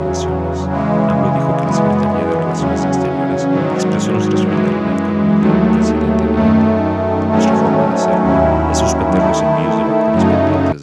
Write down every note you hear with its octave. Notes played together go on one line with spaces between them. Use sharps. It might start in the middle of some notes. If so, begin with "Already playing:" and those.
Already playing: E2 C#3 F#3
C#3 E3 G#3
F#2 E3 G#3 B3
E2 C#3 F#3 C#4
G#2 D#3 F#3
F#2 E3 G#3
D#2 D#3 F#3 A3
F#2 D#3 A3
G#2 D#3 F#3 A3 C#4
D#2 D#3 F#3 C#4 E4
D#3 A3 E4
F#2 C#3 F#3 A3 D#4